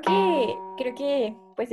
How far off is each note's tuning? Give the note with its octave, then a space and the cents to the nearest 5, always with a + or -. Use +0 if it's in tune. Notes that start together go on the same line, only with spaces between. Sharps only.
F#3 +45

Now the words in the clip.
que, creo que pues